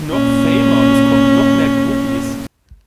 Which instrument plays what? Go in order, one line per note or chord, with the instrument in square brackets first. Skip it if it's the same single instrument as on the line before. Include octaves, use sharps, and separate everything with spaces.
[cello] A#2 C#4